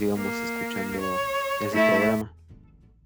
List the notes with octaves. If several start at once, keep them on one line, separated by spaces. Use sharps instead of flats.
A#3
C#5
A3 E4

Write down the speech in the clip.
íbamos escuchando ese programa.